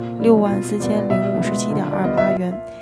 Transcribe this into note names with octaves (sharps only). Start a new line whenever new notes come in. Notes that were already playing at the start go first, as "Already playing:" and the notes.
Already playing: A#2
G3 C4
B2
G3 B3
B2 E5
G#3 B3
D3
D5
G3 B3 D#5
E5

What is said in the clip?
六万四千零五十七点二八元。